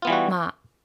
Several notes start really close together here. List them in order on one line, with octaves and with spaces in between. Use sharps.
F4 B3 E3 G3 F#4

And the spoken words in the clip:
まあ